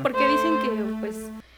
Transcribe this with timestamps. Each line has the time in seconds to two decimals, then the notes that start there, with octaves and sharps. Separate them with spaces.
0.15 A3 C5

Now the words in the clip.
Porque dicen que, pues,